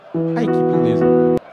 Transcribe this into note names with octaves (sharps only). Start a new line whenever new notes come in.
E3
B3 F#4
E3
B3 F#4